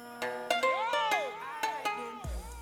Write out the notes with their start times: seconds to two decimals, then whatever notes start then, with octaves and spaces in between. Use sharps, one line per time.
0.22 B2
0.50 F5
0.63 C5
0.93 D5
1.11 G#4
1.63 A4
1.85 G#4